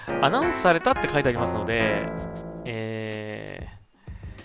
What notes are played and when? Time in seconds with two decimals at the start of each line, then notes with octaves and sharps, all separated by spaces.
0.08 C#2 A#2 F3 G4 D#5
0.42 C4 E4 F#4 A4
0.81 F#4
0.96 G#3 F4 G#5
1.36 F2 F#3
1.79 A1 F3 E4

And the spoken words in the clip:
アナウンスされたって書いてありますので、えー、